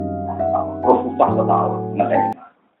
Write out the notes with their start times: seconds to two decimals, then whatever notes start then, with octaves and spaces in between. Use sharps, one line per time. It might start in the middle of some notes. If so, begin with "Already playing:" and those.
Already playing: F#2 D#3 G3 C4 D#4 D#5 F5
0.39 E5 F#5
0.83 F#5 G#5
1.27 A2 F#3 A3
2.15 G5 A5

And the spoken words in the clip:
terus susah setahun ngeteh.